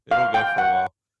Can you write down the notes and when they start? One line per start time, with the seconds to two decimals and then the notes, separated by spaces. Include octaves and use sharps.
0.11 F5
0.34 G5
0.58 F#5